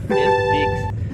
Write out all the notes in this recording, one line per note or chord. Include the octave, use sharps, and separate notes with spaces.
G4 B4 G5 A5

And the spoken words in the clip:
fez o Pix?